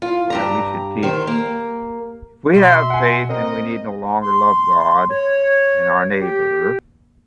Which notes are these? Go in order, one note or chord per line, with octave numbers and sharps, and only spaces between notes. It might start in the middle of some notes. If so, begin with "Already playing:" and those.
F4
G2 G4 A#5
D#3 C5
A#3
B2 E5 C6
F#5 G#5
C4 A#4 D#5
C6
C#5
G4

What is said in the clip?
or that we should teach. If we have faith, then we need no longer love God and our neighbor,